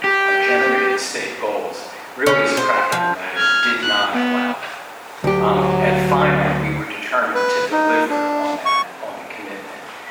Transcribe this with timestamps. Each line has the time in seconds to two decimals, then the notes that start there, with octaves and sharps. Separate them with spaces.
0.04 G4
2.26 C#4
2.57 C5
2.92 F3
3.36 F6 G#6
3.84 F#6
4.14 B3
5.24 D2 F#3 G4
7.35 B4
7.72 D#4
8.10 D4
8.65 C#6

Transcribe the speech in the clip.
uh, generated the state goals really as a practical matter did not allow. Um, at final, we were determined to deliver on that, on the commitment.